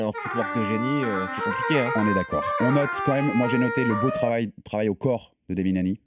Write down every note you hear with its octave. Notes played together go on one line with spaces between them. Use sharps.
A#4
G#4
F4
G4
D4
C4
D4
C4
A#4
C5
A#4
G#4
A#4
C5
D5
C5
D5
A#4
G4
F4
G4
G#4
G#4
A#4
D5
D#5